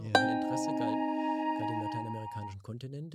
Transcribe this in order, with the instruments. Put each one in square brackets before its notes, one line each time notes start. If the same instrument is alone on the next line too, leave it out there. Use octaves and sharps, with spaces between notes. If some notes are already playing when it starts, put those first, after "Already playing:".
[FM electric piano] C4 [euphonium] D#4 [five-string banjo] G5 [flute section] G#5 A#5